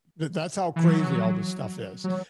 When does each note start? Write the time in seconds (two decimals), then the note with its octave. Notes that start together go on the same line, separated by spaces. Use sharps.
0.76 E3
0.88 F#3
2.04 F#3